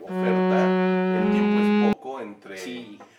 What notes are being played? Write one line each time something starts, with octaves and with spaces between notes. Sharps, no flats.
F#3
G#3